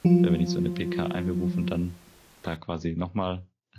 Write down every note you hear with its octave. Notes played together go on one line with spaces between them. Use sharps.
F3 F#3 F4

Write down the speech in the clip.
weil wenn ich so eine PK einberufe und dann da quasi nochmal